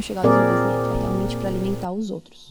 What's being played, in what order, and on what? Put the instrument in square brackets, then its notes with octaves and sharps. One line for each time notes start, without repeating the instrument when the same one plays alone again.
[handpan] A#2 C4 G#4 A#4 D5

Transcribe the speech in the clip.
chegar ao desenvolvimento, é realmente para alimentar os outros.